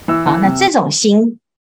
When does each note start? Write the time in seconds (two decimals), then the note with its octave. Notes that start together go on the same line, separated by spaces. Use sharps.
0.08 E3 E6
0.26 E3
0.45 C3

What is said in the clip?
啊。那这种心，